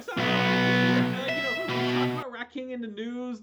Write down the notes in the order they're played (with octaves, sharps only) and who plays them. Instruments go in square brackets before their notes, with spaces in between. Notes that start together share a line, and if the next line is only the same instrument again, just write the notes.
[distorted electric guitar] B1 B3
E5
B2